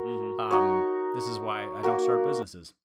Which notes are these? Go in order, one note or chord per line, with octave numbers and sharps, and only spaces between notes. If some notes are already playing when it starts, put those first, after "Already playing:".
Already playing: F#4 A#4
D#4 F#4 C#5
A#3 F#4 A#4